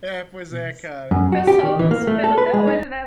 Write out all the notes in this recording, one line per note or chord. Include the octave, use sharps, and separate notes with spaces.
F#2
F#4
G4
D#3
E3
A#3
A3
A4
B4
G#3
D#4